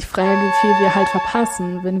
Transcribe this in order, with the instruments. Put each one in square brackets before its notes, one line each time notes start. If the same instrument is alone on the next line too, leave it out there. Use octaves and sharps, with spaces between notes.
[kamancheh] C#5 [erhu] A5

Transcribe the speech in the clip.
Frage, wie viel wir halt verpassen, wenn